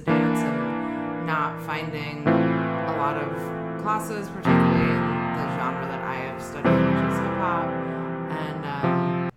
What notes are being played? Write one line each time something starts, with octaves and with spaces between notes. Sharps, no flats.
E3 A#3 D4
A2 E3 A3 C4 F4
F2 C3 F3 A#3
F2 C3 E3 G3 C4
C3 F3 C4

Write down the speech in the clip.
dance and not finding a lot of classes, particularly in the genre that I have studied, which is hip hop, and um,